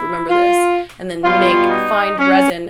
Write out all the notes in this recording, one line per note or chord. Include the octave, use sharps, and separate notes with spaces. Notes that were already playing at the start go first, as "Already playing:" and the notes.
Already playing: E4
F4
B2 G3 F4
D#4
C#4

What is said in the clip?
Remember this, and then make find resin.